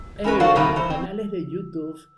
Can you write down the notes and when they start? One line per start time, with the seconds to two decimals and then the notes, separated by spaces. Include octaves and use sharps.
0.24 E3 C#4 A#4 B4
0.40 F#4 A4 C5 D5 F5 F#5
0.56 B2 D#3 G3 A3 A#3
0.76 E3 C5
0.90 C4